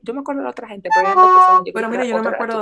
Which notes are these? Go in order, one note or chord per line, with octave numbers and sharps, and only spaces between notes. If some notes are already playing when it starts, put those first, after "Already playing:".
A5
G4
F#4